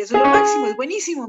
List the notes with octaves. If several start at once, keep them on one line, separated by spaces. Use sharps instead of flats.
G#4
C#4
G#4